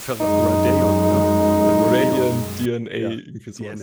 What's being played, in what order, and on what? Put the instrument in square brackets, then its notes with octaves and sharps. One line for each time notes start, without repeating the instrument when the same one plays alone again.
[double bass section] F#2 G#3 [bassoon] D#4